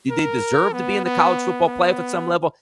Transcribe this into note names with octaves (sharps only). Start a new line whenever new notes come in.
A#4
B3
B3
B3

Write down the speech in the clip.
Do they deserve to be in the college football playoff at some level?